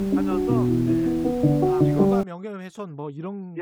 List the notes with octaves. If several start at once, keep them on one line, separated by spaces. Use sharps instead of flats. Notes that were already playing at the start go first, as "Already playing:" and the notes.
Already playing: G3
D4
F#4
B2
E3
E3
B3
B3
D3
F#4
D3
G3